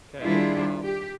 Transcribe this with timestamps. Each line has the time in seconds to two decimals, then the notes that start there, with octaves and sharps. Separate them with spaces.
0.20 D#3 G3 D4 E4 F4 G#4
0.83 G4